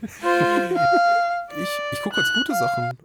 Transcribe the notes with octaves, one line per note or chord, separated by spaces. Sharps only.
F4 C5
F5
D5
F#6
F5